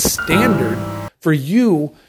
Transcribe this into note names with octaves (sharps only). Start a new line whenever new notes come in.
F6
G#2 E3 G3 E6